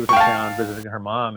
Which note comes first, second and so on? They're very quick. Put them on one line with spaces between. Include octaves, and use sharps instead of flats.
C#6 G5 F5 A5